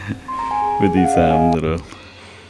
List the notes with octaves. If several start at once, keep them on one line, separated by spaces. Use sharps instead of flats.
C4
C4 C6
A#5
C4
G#5
G#4
G#4
C#4 F#5
F5
G#4 D#5
F5
G#4 G#5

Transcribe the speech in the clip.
with these um, little